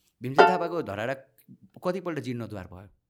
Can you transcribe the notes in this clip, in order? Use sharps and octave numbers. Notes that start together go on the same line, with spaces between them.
F#4 A4 F5